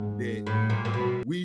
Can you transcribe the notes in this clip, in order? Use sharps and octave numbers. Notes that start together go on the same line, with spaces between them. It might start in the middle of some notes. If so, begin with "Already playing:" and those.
Already playing: G#2
A2
A#2
A#2
B2